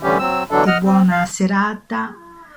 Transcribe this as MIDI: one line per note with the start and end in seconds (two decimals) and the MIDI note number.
0.03 0.18 45
0.03 0.18 50
0.03 0.18 52
0.03 0.18 55
0.03 0.18 61
0.03 0.18 67
0.19 0.44 54
0.19 0.44 60
0.19 0.44 88
0.51 0.64 47
0.51 0.64 50
0.51 0.64 52
0.51 0.64 54
0.51 0.64 62
0.51 0.64 69
0.67 0.78 75
0.67 0.78 78
0.67 0.78 89
0.84 1.03 60
1.11 1.24 77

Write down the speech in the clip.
e buona serata